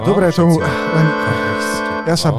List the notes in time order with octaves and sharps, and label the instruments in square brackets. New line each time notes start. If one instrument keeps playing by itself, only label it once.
[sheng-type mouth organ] D5 B5
A3 D4 B4 C5 C#6 G6